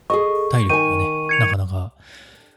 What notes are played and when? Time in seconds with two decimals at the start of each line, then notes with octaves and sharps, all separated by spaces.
0.10 G#4 A4 D#5 C#6
0.69 D#3 G#5 C#6 D#7
1.29 G#6 C#7 F7